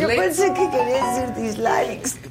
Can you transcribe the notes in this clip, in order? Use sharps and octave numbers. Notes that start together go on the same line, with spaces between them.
C#4 F#4
G#5
G#5
A5
A#5
C#4 F#4 A#4 B5
C#4 E4 G4 A#4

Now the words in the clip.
Yo pensé que quería decir dislikes.